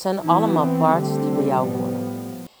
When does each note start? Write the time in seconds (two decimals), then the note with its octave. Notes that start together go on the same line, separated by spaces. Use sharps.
0.22 E3 B3 E4
0.57 C4
0.92 D3 G3 A3 C4
1.63 A2 F3 B3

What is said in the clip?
zijn allemaal parts die bij jou horen.